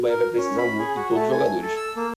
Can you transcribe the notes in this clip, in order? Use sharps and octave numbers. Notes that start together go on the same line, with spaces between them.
A#4
C#4
B5
G#4
F#4
A3
G#5
A4
E6
A#3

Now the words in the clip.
Bahia vai precisar muito de todos os jogadores.